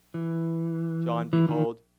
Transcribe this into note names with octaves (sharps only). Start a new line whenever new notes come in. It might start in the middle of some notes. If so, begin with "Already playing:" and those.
E3
E3
D#3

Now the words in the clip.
John, behold